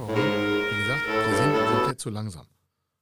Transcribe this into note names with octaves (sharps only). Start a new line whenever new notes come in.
A2
G#2 A#4
A2 A4
G2
A2 A4
B2